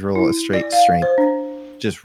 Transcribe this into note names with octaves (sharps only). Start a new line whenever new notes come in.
E4
D5
F5
C5
D4